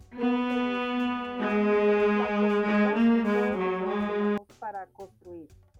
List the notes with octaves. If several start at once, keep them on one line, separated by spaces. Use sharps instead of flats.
B3
G#3
G#3
A#3
G#3
F#3
G#3